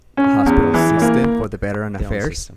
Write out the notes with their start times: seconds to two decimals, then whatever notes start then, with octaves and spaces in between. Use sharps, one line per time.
0.17 C#4
0.46 E2
0.74 E3
1.02 A#3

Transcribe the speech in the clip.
hospital oh. system oh, for the Veteran Affairs.